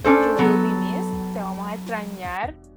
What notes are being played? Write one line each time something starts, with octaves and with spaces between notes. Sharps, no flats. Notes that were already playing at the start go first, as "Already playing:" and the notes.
C#4 D4 A4 C5
F#3 B3 A4